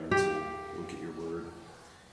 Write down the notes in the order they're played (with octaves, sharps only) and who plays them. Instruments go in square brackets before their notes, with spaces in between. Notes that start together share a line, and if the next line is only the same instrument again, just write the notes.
[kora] G4